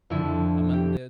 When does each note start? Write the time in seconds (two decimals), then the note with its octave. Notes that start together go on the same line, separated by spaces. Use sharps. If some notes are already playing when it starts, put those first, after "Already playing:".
0.10 F2 D3 E4
0.73 G4